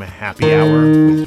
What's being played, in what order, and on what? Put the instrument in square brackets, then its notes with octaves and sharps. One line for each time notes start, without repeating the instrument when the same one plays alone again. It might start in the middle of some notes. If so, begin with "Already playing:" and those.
[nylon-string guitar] D#3